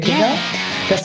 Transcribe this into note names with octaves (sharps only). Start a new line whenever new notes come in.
E3
F3 A#3
F#2
F#2 G#3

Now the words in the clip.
Kinder, ja, dass